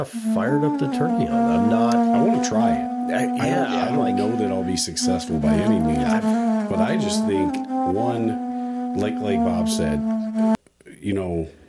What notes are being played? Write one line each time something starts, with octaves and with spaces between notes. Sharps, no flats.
A#3
A3
D4
C#4
B3
A#3
A#3
B3
A3
A#3
B3
C4
B3
B3
A#3
A3
G#3
A3
A#3
B3
A3
A3
A#3
A3
G#3
A3
A3
G#3
A3
D4
C4
C4
C4
A#3
B3
A#3
A3
A3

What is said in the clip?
of fired up to turkey hunt. I'm not. I want to try it. I, I don't, yeah, I don't like, know that I'll be successful by any means, I've- but I just think one, like like Bob said, you know,